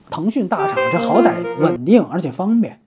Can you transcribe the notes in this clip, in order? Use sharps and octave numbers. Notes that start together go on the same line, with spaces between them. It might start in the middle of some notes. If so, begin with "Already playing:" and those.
G4
C5
A#3
F4
F3
A#4
F3